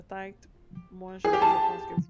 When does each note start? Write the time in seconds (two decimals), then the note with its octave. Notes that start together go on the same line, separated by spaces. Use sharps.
1.25 G#4
1.33 G4
1.42 A5